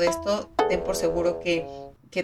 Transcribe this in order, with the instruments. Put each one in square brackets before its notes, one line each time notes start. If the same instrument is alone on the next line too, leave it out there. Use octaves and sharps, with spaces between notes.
[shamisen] E4
[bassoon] E2 [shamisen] G#4 A4 F#5
[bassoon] C#3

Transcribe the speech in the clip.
de esto. Ten por seguro que, que